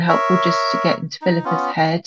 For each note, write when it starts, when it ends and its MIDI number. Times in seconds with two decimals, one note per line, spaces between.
0.08 0.94 70
0.08 0.94 73
0.08 0.94 76
1.22 1.45 63
1.45 1.71 59
1.45 1.71 61
1.45 1.71 65